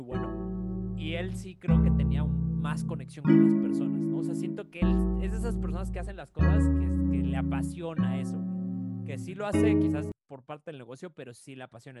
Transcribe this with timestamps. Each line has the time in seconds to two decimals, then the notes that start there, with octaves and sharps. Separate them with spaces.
0.12 A1 A2 F#3
1.68 C#2 C3 E3 A3
3.25 D#3 G#3 C#4 E4
4.82 A1 A2 F#3
6.39 D#2 D#3 F#3 C#4
7.97 A2 F#3 C4
9.53 F#2 E3 A3 D#4 G#4